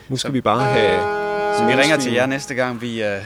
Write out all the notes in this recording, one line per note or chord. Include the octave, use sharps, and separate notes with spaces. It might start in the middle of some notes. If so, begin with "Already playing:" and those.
E3 G#3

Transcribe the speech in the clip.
Nu skal vi bare have... Så vi ringer til jer næste gang, vi uh,